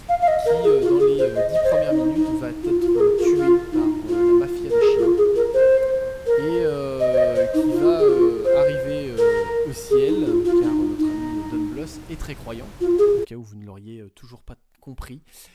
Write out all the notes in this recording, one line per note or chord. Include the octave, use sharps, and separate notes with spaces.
F5
F5
D#5
A#4
G#4
F4
G#4
C5
D#5
D#5
C5
D#5
D#4
D#4
F4
F4
A#4
G#4
F4
F4
D#4
F4
A#4
G#4
F4
G#4
A#4
C5
A#4
D#5
C5
D#5
C5
D#4
F4
G#4
F4
C5
A#4
G#4
D#4
F4
F4
D#4
D#4
F4
G#4